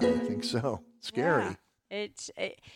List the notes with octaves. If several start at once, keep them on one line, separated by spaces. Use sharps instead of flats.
A#3 B3 F4 G#4 B4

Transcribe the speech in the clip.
I think so. Scary. Yeah. It's, it,